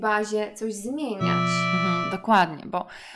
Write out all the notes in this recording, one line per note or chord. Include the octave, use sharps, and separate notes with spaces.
B2 F3 D5 E5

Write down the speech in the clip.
bazie coś zmieniać. Mhm, dokładnie, bo